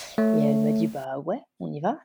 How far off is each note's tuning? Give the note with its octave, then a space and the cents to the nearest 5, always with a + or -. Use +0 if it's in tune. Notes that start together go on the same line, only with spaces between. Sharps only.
A3 +0 C#5 +0